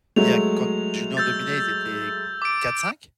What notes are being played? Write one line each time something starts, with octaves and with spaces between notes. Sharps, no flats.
F#3 G#3 A3 F7
E6 G6 A6
D6 D7